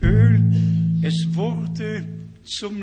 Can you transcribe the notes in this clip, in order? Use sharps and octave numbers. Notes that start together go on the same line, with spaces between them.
A2 E3